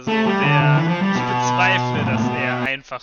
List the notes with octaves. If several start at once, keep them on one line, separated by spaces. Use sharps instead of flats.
A3
G3
D3
D3
E3
F3
G3
B2
G2
A2
B2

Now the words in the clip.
so der. Ich bezweifle, dass er einfach